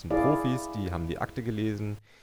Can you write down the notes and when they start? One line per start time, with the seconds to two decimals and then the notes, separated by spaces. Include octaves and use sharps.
0.10 E4 G#4 D5 F5